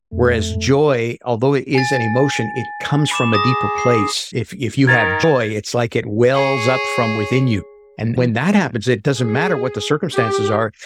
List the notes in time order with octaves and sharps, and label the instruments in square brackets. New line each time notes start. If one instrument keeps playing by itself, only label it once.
[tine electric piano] F2 [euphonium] A3
[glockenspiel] G#5 A6
B5 D6 E7
[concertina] G#4 [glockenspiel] D#6 A#6
[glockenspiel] C7
[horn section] D#3 A#4 [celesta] G#6 A6
[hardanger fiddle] G#4 C#5
[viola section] G#4
G4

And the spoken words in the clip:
Whereas joy, although it is an emotion, it comes from a deeper place. If, if you have joy, it's like it wells up from within you. And when that happens, it doesn't matter what the circumstances are.